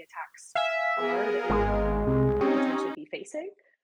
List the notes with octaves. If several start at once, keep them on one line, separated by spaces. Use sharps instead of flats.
E5 F5 G#5
B3 G#4 A#4
G#1 G#3
C2 C3
C4 C#4 D#4 G4 C#6 D#6